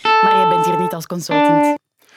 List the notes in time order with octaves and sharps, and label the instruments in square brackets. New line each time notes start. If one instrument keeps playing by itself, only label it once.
[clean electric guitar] A4
D4